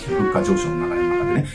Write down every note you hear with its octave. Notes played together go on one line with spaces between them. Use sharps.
G4
F#4
F#4
F4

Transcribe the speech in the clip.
物価上昇の流れの中でね。